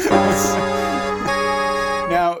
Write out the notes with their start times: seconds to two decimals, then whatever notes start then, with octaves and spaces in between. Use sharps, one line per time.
0.11 G2 G3 G#4 C#5 F5 G5
1.27 C#5 G#5 G#6 A#6